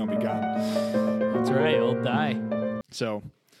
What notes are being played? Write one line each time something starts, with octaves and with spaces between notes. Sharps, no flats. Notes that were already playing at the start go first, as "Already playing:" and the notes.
Already playing: A2
D#5
A2 D5
F#5
F#5
A2 D#5
D5
A2 C5
D5
C5
A#2 F#4
G4
A#4
A#2 C5
A2
A2 D5
C5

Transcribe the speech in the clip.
will be gone. That's right. It'll die. So,